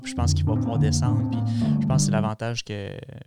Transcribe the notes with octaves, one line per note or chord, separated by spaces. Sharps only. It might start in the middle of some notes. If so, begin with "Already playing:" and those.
Already playing: C4
F2 D3
A2 D4
C4
A#3
F2 D3
A2 D4
C4
A2 A#3
G2 D3 A3
G2 D3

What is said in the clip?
Puis je pense qu'il va pouvoir descendre. Puis je pense que c'est l'avantage que,